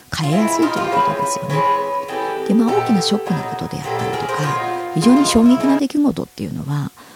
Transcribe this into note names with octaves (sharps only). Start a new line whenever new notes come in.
F4
E3 G#3 C4 E4
E4
D#4 F4
F4 G4
E3 G#3 C4 B4 C#5
E3 G#3 C4 B4 C#5
E3 G#3 C4 G4 A4
A#2 F#3 B3 D#4 G4 A4
A#2 F#3 B3 D#4
A#2 F#3 B3 D#4 G4 A4
G4 A4
G#4 A#4
A#4 C5
A#2 F#3 B3 D#4 F4 G4
C#3 F3 A#3 D4 F4 G4
D#4 F4
E4
C#3 F3 A#3 D4 D#4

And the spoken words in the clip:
変えやすいということですよね。でまあ大きなショックなことであったりとか非常に衝撃な出来事っていうのは